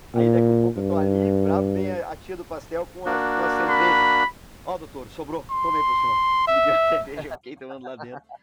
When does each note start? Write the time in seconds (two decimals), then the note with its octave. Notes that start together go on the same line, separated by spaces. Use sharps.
0.15 A#2
0.77 G2
3.06 A#3 D4 F#4
3.70 B5
5.50 C6
6.48 E5